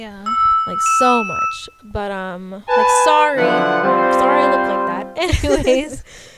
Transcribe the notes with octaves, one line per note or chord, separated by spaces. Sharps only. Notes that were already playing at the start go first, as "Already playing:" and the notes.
E6
E7
B4 G#5 A5
D3 F3 F#3 E4 B4 F#5
G3 C4 F4 C5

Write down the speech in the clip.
Yeah. like so much. But um like sorry. Sorry I look like that. Anyways.